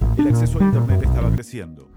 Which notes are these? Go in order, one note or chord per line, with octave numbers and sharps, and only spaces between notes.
A1
D4
A#2
D#1
G3
A#2
F#2
B1
A1